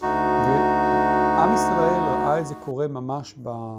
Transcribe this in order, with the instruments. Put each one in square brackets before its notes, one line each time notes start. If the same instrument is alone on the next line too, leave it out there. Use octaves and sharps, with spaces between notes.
[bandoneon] D2 D#4 F#4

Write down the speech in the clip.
ועם ישראל ראה את זה קורה ממש